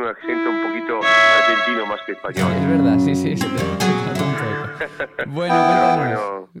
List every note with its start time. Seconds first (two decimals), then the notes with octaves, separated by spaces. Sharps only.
0.24 E4
1.03 C#5 E5
2.37 F#2 C#3 F#3
3.41 C4
3.58 F2 D#3 G3
3.80 F#3 B3 G#4
4.15 D3 E4
5.49 B3 E4 G5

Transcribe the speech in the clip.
un acento un poquito argentino más que español. Sí, es verdad, sí, sí, se, te, se te nota un poco. Bueno, cuéntanos, bueno,